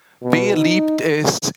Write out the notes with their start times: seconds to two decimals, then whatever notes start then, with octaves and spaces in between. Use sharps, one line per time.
0.23 B2
0.53 D#4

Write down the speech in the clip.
Wer liebt es,